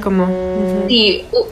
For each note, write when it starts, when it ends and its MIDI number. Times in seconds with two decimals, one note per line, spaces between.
0.13 0.87 54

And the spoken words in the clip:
Como... Sí,